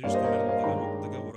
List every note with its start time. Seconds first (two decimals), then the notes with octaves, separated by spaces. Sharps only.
0.04 G2 G3 A#3 C#5 F5
0.14 C5 D#5
0.24 A#4 C#5
0.33 C5 D#5
0.49 C#5 F5
0.63 G2 D#3 G#3 G5 A#5